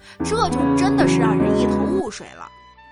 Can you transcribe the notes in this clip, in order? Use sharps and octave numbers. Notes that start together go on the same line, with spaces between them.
E2
B3
C#3 C#4
E3 F#3
F#3
E2 G#3
B3
C#4